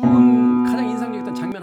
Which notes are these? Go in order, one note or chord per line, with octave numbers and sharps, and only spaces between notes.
B2